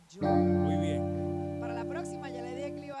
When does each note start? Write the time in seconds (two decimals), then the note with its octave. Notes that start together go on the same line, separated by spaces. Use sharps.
0.21 F#2 D3 D4 F4 D5 G5